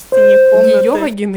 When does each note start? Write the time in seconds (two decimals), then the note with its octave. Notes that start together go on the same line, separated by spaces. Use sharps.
0.12 C5